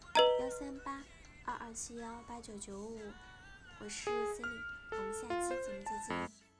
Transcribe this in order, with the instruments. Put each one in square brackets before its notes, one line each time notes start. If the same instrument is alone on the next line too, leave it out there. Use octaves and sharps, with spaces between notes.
[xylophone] B4 D#5 A#5
[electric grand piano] G#4
F6
A4
F4
C5
A5
F2